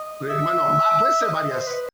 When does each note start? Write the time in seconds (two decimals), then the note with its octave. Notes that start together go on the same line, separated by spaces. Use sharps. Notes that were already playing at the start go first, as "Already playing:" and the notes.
Already playing: D#5
0.30 E5
1.22 D#5
1.37 D#5
1.51 C5
1.67 B4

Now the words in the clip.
Bueno, ah, puede ser varias.